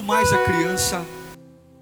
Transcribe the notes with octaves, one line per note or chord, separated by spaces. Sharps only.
B4
F#4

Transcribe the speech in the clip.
mais a criança